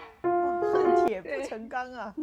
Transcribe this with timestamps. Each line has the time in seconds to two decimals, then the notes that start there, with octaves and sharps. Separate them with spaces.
0.24 F4
0.62 G#4
0.73 F#4
0.85 F4